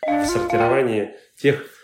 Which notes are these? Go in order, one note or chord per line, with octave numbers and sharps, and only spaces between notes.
D#5
D4 F5
F4
F4 F5
G5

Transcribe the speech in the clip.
сортировании тех